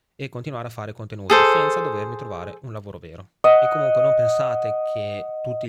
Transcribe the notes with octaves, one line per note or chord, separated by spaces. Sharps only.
G#4 A4 C5
D#5 F#5